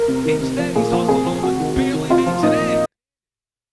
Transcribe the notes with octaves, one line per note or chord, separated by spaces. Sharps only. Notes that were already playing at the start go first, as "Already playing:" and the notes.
Already playing: A#4
C3
D#3
C3
F3
A#2 G#4
F3
C3 G#4
F3
C3 F#4
D#3
C3
D#3
C3 F4
F3
A#2 D#4
F3